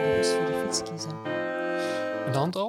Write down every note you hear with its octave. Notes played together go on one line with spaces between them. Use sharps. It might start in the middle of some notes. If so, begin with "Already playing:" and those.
Already playing: A3 C4
F3
F3
A2
A2
F3 C4 D#4
F3
A2
A2